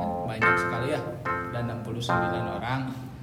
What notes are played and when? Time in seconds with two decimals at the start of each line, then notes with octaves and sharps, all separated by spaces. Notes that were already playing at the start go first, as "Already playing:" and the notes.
Already playing: F2
0.42 F3 C4 A4
1.25 F3 C4 A4
2.09 F2 F3 C4